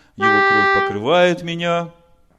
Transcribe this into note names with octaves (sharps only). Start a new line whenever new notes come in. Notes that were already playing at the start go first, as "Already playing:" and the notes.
G4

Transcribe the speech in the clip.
Его кровь покрывает меня.